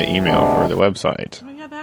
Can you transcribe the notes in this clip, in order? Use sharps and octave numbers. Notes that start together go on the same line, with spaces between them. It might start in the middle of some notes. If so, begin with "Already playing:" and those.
Already playing: E3
D2 C3 G#3 B3 D4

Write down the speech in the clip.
uh email for the website?